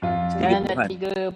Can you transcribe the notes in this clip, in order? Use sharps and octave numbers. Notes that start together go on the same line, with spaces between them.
F2 F4
G3